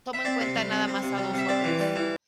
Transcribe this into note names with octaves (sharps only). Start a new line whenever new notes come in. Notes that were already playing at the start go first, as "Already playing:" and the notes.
E5
C4 D5
C3
G3
C3
C4
C3
G3
C3 E5
C4 D5
E3
G3
E3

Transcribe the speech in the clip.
Toma en cuenta nada más a dos o a tres.